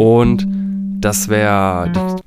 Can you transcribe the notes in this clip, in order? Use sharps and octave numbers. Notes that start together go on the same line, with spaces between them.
G3
F3
F#3